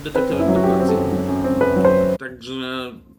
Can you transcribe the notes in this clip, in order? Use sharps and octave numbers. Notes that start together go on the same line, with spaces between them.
C4 B4
F#2
E4
F#3
F#4
F#2 G4
C4
A4
F#2
F#3
F#2
C4
F#2 B4
F#3
C5